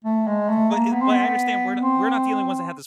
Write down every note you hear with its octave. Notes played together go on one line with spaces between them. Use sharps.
A3
G#3
A3
A#3
B3
C4
B3
C4